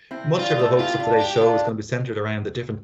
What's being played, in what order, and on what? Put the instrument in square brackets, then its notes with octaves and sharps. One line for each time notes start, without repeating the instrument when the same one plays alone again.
[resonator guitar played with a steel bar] C4 E4
[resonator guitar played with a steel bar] G3 [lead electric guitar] F4
[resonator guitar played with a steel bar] A3 C4
[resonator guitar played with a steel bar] E4 G4 [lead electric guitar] F4
[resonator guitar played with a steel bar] E4
D4 F4
[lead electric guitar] G4
[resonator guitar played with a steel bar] D4 F4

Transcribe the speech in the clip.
much of the focus of today's show is going to be centered around the different